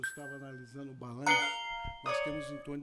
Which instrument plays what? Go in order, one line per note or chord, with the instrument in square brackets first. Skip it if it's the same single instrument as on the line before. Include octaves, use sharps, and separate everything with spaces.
[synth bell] G6
[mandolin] B3 D4 F#5 [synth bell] A#5 C7 G7
[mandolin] F5
C#5 D5 D#6